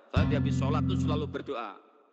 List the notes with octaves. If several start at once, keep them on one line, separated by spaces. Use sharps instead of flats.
F2 C3 G3 B3